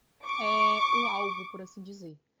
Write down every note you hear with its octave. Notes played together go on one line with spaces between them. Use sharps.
C#6 D6